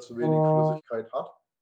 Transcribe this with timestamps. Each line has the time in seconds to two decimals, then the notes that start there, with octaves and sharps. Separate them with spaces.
0.22 D#3